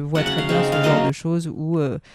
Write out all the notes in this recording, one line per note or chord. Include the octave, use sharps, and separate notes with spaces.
C#3 F#3 C#4 F#5
F#5
F5
C#3 G#3 C4 D#4
F5
F#3 A#3 C#4 D#5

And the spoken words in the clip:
vois très bien ce genre de choses où